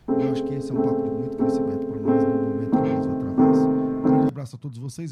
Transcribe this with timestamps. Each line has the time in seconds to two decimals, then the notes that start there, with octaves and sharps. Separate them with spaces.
0.08 C#3 A3 C4
0.73 C#3 A3 C4
1.39 C#3 A3 C4
2.05 C#3 A3 C4
2.72 C3 D#3 A3 C4
3.38 C3 D#3 A3 C4
4.04 C3 D#3 A3 C4